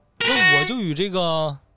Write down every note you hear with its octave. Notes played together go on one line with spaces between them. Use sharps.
A#4
B4
F#4